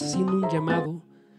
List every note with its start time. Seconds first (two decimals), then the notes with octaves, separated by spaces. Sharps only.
0.01 D3
0.13 C4
0.28 D#6
0.42 G#4 C5 E5 A#5
0.56 B5
0.69 G#3 B3 C4 F4 A6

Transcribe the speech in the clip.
haciendo un llamado,